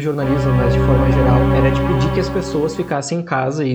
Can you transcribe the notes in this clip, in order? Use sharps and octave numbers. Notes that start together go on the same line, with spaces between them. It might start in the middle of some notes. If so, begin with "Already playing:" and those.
C2 G3 C#4